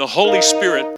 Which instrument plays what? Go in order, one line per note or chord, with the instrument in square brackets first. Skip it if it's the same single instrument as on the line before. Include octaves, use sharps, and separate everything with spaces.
[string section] D#4 [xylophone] A#4 F5 [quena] D#5